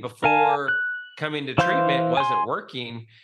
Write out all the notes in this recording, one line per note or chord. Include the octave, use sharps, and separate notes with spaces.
A#4 F5 G#5 A5
F#6
E3 C5 F5 C6 G6
G#5 C6